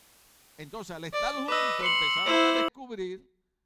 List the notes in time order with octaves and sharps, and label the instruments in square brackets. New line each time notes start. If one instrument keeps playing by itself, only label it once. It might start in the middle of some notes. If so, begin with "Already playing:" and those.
[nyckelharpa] D5
[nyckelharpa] B4 D#5 [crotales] D6 E6
[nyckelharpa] C6 [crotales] C#7 F#7
[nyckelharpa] E4 C5